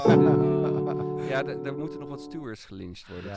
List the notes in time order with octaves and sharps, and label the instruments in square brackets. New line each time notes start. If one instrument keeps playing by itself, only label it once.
[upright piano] D3 F#3 A3 A4